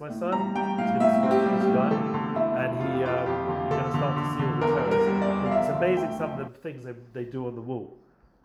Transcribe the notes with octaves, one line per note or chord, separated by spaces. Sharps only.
A2
G3 A#5
G3 G5
A2 F5
A2 E5
C4
G4
G3
G4
A2
D3 A4
D3
D3 E4
F2
F2 F4
G4
F2 F4
F2 G4
D3
D3 A4
D3
D3
D3
E2 A#4
G3
A#4
G3
D5
E2
F5
F3 E5
D3
A3 G5
F3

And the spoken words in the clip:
my son. He's going to switch his gun. And he, um, you're going to start to see all the terrorists. It's amazing some of the things they, they do on the wall.